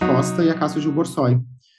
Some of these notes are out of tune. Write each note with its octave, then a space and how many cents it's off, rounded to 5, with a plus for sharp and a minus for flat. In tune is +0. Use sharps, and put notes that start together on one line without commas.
F#3 -10 D#4 +0